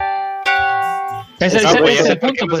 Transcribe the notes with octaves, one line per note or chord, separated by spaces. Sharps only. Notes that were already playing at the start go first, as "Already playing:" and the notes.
Already playing: G4 D5 A5
G4 C#5 F#5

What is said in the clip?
Güey, ese ya, es sé el por qué punto, no pues.